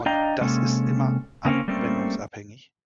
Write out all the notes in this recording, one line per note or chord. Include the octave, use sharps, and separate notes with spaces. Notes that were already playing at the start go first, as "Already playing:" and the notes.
D4 D#5 F5 G5 A#5
C3 G#3 A#3 C#4 A4
C#3 A#3 C4 C#4
G3 A3 A#3 C4 C#4